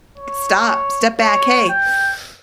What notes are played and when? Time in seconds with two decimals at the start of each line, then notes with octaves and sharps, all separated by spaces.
0.18 C#5
1.19 C#5
1.69 G5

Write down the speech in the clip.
stop, step back. Hey,